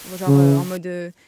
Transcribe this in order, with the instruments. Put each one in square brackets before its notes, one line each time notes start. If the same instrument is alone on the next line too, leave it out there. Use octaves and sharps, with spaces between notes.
[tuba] C#3